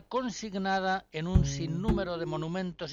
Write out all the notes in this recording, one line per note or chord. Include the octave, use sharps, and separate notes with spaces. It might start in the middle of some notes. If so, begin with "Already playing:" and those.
C#3
F4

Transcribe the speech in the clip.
consignada en un sinnúmero de monumentos